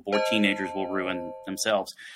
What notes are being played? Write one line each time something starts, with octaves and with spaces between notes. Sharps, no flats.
C5 D#5 A5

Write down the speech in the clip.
Bored teenagers will ruin themselves.